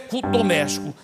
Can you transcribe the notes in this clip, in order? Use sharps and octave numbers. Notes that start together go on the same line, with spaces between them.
G2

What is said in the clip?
culto doméstico